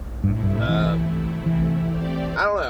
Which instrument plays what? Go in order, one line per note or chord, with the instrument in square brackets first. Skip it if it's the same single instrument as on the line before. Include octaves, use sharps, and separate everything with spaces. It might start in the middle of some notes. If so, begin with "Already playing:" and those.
[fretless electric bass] G2
[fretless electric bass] A2 [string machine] C3 A3 E4
[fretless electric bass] G2
A2
E3
E3
[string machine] A3 C4 G4 D5